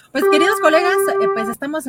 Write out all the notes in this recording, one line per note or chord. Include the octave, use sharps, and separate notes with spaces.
G4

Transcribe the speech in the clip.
Pues queridos colegas, eh, pues estamos